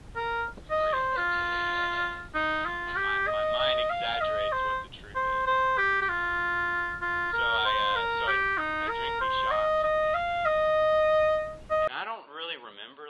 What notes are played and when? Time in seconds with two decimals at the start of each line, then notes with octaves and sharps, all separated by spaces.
0.16 A#4
0.70 D#5
0.93 C5
1.17 F4
2.35 D#4
2.66 F4
2.96 G4
3.27 D#5
3.59 D#5
3.90 F5
4.21 D#5
4.52 C5
5.15 C5
5.47 C5
5.78 G4
6.02 G4
6.09 F4
7.02 F4
7.33 A#4
7.65 C5
7.96 A#4
8.27 G4
8.58 D#4
8.89 A#4
9.21 C5
9.51 D#5
9.84 D#5
10.14 F5
10.46 D#5
11.71 D#5